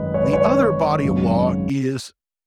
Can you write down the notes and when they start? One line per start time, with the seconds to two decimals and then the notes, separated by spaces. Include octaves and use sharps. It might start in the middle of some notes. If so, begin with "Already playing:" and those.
Already playing: G#1 F#2 D#3 G#3 B4 D#5
0.14 C#5
0.24 B4
0.33 C#5
1.05 G#1 F#2 C#3 F#3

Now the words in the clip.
The other body of law is